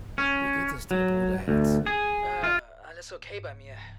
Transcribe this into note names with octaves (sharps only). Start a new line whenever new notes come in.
C#4
F#3
D2
G#4
F4